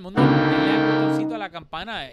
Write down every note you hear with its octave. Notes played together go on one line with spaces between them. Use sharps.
C#2 B2 D3 A3 A#3 D#4 G5